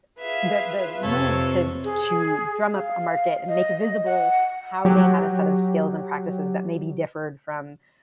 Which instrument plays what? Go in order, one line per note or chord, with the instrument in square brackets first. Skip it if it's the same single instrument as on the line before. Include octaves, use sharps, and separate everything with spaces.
[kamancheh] F4 B4 [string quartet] G#4 E5 F5
[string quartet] F2 [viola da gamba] C3 [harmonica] A4 C#5
[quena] G#4
F5
D#5
F#5
[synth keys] F#3 G4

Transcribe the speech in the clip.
the the need to to drum up a market and make visible how they had a set of skills and practices that maybe differed from